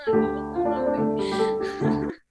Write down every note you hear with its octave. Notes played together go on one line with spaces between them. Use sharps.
A4
D2 D3 G4
F4
D4
C4
D4
D2 D3 A3
G3
G4
A4
G4
D2 D3